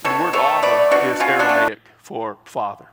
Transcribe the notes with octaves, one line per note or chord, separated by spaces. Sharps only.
B2 A4 C#5
A3 A4 C#5
F#3 B4 D5
B2 D4 F#4
B2 C#4 F4
B3 D4
A3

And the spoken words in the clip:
The word Abba is Aramaic for father.